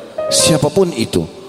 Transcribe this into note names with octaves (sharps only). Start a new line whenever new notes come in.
D#5
C#5
C5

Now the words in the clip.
siapa pun itu